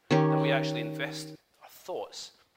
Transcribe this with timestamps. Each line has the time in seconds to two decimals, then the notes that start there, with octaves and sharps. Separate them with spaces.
0.11 D#3 C#4 G4